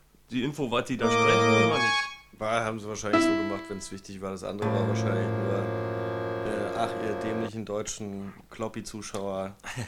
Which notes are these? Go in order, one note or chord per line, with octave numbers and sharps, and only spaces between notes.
A2 A#3 D#5 D6
G#5 C#6
E4
F#2 A2 F3 A#3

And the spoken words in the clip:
die Info, was die da sprechen und mal nicht. War, haben sie wahrscheinlich so gemacht, wenn es wichtig war. Das andere war wahrscheinlich nur, äh, ach, ihr dämlichen deutschen Kloppy-Zuschauer,